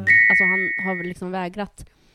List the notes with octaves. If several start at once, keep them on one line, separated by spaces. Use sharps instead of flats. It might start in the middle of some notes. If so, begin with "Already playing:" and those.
A#6 B6 C#7